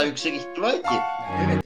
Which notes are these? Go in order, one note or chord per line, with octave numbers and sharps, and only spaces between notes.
F4 C#5
F5 F#5 A5 C#6
F#2 D#3 C#4 G#5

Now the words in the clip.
Evet. yüksek ihtimal ki. Ya evet